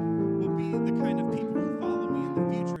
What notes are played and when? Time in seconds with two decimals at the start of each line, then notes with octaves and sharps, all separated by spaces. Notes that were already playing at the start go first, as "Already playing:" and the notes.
Already playing: A2 E3
0.18 G3
0.46 E3
0.73 A#3
1.00 C#4
1.28 A3
1.55 D4
1.82 F4
2.09 C#3
2.37 F3